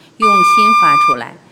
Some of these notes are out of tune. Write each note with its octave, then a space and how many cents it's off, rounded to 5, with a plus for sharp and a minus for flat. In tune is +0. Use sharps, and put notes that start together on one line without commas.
D6 +30